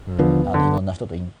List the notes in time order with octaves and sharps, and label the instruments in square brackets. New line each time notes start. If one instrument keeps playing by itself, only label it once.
[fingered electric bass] D3 F3 [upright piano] B3
[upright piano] D3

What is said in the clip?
うん。あのいろんな人と